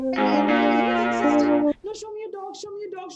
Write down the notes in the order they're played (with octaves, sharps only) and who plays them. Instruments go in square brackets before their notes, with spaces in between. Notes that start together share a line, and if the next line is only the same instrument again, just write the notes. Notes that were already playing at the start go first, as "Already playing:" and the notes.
Already playing: [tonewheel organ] C4
[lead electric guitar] G#2
[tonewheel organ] D4
[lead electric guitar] A#2
[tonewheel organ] D4